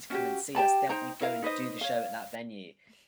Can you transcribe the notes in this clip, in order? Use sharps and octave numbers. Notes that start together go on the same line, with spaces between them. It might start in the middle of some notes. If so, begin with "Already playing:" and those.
C#4 F#4 G4
G4 G5 A5 B5
D#4 C5 G5 A#5
E4 A#4 F5
D#4 B4 C5 D#5
C#5 F5